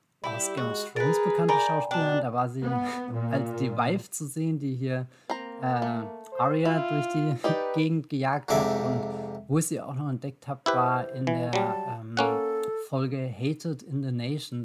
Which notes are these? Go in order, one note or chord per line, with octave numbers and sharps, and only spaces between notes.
G3 E4 G4 B5
G#3 F#4
G#4 A#4 B4 A6
A#4 D5 G5 G#5 A#5 B5
B2 D4 G5 A5
B3
A#2
A#3 C4 A#5
A3
C5
E4 F4
D#4 G4 B4 D5
F2 G#2 C3 D5 E5
E4 G4 B4 C5
E3
F#3 G3 A5
A#3 C#4 A4 F#5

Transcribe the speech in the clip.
aus Game of Thrones bekannte Schauspielerin. Da war sie als die Wife zu sehen, die hier äh, Arya durch die Gegend gejagt hat. Und wo ich sie auch noch entdeckt habe, war in der ähm, Folge Hated in the Nation.